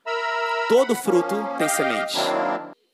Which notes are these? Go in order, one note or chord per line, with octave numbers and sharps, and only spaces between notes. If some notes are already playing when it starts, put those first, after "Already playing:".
A#4 E5 A#5 B5 E6
F#5 B5
F3 A#3 C#4
G4 D#5 F5 G5
D#3 F#3 A#3 C4 D4 E4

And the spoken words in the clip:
Todo fruto tem semente.